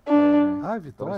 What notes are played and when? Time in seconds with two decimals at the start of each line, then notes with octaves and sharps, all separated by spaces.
0.08 D4